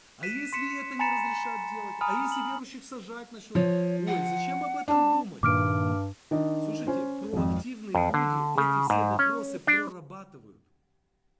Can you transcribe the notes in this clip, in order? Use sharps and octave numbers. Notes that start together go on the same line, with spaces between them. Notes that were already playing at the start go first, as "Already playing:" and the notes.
F#6 B6 D#7 E7
C6 B6 C#7 E7
G#5 A#5 B5 A6 C#7 E7
G#5 A#5 B5 D#6 F6
F#7
F3 C#5
F#5
D4 A5
G2 A#2 D#3 A#3 D6 F6 D7
D#3 D4 D#5
C#4 C5
G#1 F2
F2
D3
C#3
G#2
C#4
D4